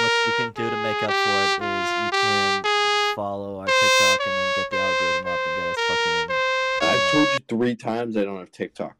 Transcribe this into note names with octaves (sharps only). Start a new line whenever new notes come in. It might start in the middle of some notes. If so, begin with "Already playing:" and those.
Already playing: A#4
G#4
G4
F4
G4
G#4
C5
C#5
C5
C5
A#4
C5
C#5